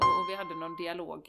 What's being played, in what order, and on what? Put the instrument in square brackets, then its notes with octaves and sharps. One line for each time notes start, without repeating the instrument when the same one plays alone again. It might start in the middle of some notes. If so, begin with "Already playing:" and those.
[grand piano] C6